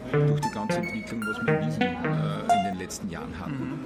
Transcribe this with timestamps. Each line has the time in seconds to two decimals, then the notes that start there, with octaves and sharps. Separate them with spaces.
0.14 D3
0.43 A5
0.69 F3
0.83 C#7
1.22 F6
1.48 D#3
1.81 B3
2.04 D#3
2.49 F5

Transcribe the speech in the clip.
durch die ganze Entwicklung, was wir in Wiesen äh, in den letzten Jahren hatten.